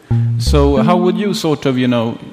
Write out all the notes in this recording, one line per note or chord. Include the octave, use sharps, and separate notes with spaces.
A#2
C#2
A3